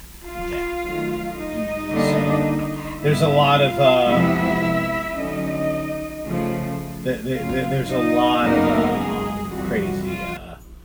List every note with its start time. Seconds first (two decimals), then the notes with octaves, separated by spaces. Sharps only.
0.28 F4 F5
0.83 D#3 F#3 A3
1.37 D#4 D#5
1.91 D3 G3 A#3 D4
3.00 G#2 D#3 G3 B3 E4 E5
3.54 F4 F5
4.08 F2 C3 F3 G#3 B3 E4 E5
5.16 D3 F#3 A3 C#4 D#4 D#5
6.25 C#3 F3 A3
7.33 F#2 C#3 F#3 F4 F5
7.88 D#4 D#5
8.42 F#2 C#3 F#3 A#3 B3 D#4 A#4
8.96 G#3 G#4
9.50 F2 C3 E3 F#3 G3 F#4
10.04 F4